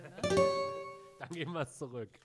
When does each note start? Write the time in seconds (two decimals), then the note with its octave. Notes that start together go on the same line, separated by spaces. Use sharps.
0.23 D5
0.30 G4
0.37 C#5